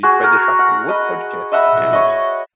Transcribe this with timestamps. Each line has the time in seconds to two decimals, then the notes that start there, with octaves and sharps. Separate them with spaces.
0.03 F#4 G#4
0.24 A#4
0.59 F#5
0.89 D#5 B5
1.52 D#5 E5 F#5 B5
1.93 C#5 D#5